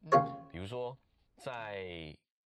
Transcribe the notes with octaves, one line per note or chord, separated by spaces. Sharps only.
D#2 C#3 F4 G#4 C#5